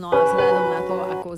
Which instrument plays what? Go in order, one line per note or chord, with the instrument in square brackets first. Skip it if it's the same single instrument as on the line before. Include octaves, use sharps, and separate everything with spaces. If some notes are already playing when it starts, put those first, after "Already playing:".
[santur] C#4 [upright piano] B4
[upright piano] B4
[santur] F#3
F#3